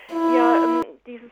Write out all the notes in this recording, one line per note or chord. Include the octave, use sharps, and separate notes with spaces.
E4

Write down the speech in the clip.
ihr ähm, dieses